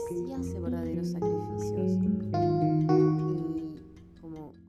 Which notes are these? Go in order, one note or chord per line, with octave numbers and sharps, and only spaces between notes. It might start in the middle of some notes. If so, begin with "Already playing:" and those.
Already playing: A#4
F3
F2
B3
F3
G#2 G#4
G#2
F#3
G#2
D#3 F4
D#3
D#3 F#4